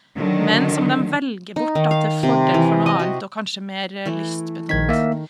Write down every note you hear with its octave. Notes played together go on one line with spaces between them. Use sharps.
D3 D#3 F#3
D#4
D#3
F5
C3
E3
D#5
F#4
E3 A3
A#1 D#3 G#6 B6
A#3 E5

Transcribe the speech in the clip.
men som de velger bort da, til fordel for noe annet og kanskje mer eh, lystbetont.